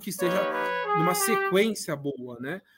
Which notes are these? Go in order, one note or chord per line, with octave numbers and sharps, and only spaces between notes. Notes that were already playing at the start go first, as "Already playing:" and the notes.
A#3 D#4 G4 B4 C#5
B4 C#5
G#4
G4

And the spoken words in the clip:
que esteja numa sequência boa, né?